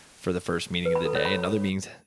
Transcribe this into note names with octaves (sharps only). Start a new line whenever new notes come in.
B4
B5
A4
C#5
B5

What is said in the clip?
for the first meeting of the day. Another meetings